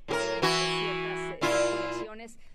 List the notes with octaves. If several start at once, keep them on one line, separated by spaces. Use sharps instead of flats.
A2 G4 A#4
E3 E4 F#4
A#2 E4 F4